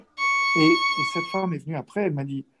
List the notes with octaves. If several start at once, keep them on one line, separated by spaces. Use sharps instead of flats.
C#6